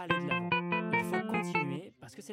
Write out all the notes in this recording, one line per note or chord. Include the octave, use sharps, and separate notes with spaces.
F3 C5
F3 C5
F3 B4
A3 B4
F3 A#4
A3 F#4
F3 G#4
F3 A4